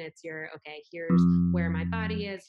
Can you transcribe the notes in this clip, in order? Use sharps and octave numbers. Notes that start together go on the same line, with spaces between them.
F2